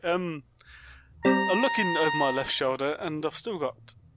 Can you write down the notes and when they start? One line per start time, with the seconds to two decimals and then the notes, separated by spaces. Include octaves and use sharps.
1.25 G3 C4 A#5